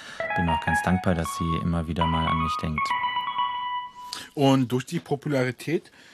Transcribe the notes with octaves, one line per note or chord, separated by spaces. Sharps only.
E5
G#5
A#5
G#5
F#5
C#6
B5
B5
C#6
D#6
C#6
B5
B5
B5
C#6
B5
B5